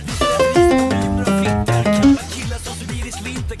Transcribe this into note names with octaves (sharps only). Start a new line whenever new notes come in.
D5
C5
F4
C4
G2
G3
G#2
A#2
G#3
C#4